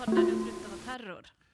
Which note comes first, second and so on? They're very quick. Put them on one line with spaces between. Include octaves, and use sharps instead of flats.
A3 F#4 F4